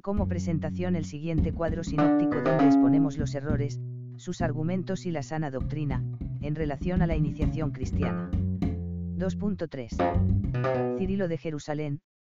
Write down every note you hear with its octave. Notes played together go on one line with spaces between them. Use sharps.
F#2
F2
F2
F#2
C#3
D3
B2
C3
C#3
C3
B2
B2
C3
B2
C3
C#3
D3
D#3
E3
D#3
D3
C#3
C3
F#2
F#2
F2
F#2
F2
E2
F2
F#2
G2
C3
B2
C3
B2
C3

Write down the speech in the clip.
como presentación el siguiente cuadro sinóptico donde exponemos los errores, sus argumentos y la sana doctrina, en relación a la iniciación cristiana. 2.3. Cirilo de Jerusalén,